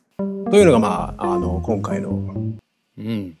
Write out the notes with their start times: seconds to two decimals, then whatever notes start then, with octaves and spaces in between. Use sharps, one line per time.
0.19 G3
0.46 A#3
0.60 F#2
0.76 G#3
0.98 F#1
1.24 F4
1.42 E2
1.68 G#2
1.91 G3
2.11 G2
2.36 A2